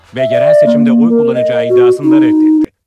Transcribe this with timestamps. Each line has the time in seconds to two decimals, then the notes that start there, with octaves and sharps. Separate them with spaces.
0.18 E5
0.33 D5
0.66 A#3
1.10 A#4
1.35 D#5
1.69 F#4
2.03 D#4